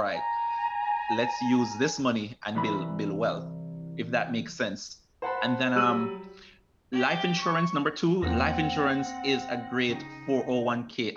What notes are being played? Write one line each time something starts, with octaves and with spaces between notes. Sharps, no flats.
G#5 A#5
C2 E3 B5
C5 F#5 A5 B5
F#3 G3 E6 D#7 F#7
G4
C#6
E2 F3 A#3 C4 F#5 A#6
C#3 D#4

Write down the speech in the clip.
right, let's use this money and build build wealth, if that makes sense. And then um Life insurance, number two, life insurance is a great 401k